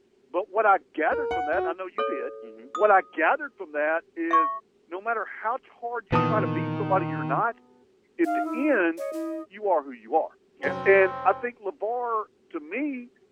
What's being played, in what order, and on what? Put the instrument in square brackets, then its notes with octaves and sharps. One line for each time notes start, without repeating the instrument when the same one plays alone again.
[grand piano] A#4
F#5
F#4
[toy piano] A4 C#5
D#6
E5 C#6
[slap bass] A#2 E3 [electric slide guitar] D#3 [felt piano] B3 A5 D#6
[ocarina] D#4 [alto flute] F5
[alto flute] E4
[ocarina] C#5 [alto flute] D#5
[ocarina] E4
[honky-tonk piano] F1 F#3 C#4 [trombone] C4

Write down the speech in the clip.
But what I gathered from that, I know you did, Mm-hmm. what I gathered from that is no matter how hard you try to be somebody you're not, at the end, you are who you are. Yeah. And I think LeVar, to me,